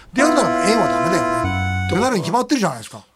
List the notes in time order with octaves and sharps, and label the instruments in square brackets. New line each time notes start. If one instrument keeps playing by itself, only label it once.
[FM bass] B3 [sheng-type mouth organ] E4 F4
[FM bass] F#2 [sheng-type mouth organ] F#5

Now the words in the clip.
であるならば円はダメだよね。ってなるに決まってるじゃないですか。